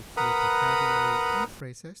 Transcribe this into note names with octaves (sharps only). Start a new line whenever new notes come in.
A#4 B4 F#5 A#5 B5 D#6